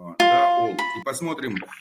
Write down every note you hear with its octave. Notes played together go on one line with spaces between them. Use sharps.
F4
B5